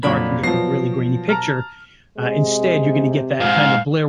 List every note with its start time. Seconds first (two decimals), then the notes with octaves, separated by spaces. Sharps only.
0.03 F2 A#2 F#3 D4 B5
0.43 B2 F3 F#3 A#6 C7
1.29 A5 A#5 F6
2.18 C3 G#3
3.40 F2 G#2 F5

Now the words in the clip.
dark and getting a really grainy picture. Uh, instead, you're going to get that kind of Blair